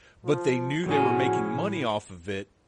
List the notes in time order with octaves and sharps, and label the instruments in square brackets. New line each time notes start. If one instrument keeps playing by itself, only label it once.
[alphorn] F3
[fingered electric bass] A2 [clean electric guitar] F3 G#4 G#5 [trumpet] C#4 [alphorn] F#4